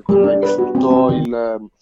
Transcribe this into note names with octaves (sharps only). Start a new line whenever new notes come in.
G3
D4
B4
F#4
C4
C4
D#3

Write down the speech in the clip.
con, hai visto tutto il...